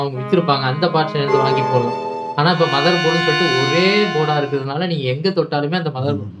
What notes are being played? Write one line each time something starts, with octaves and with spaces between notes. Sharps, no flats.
G#3
E2 G4 A4 A5
F4 F#5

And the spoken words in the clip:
அவங்க விற்றுருப்பாங்க அந்த பார்ட்ஸ்லேருந்து வாங்கி போடலாம். ஆனால் இப்போ மதர் போர்டுன்னு சொல்லிட்டு ஒரே போர்டாக இருக்கிறதுனால நீங்கள் எங்கே தொட்டாலுமே அந்த மதர்